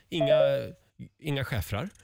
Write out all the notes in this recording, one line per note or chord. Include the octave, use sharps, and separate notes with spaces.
E5
D#5
C#5